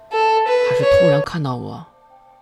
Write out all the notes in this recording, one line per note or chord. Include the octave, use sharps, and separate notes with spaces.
A4
B4
C#5